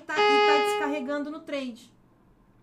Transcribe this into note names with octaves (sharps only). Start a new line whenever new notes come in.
G#4